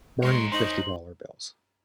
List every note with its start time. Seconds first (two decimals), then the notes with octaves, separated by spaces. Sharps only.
0.23 G#3 A#4 C#5 C6
0.52 D#4 C5 C6 F#7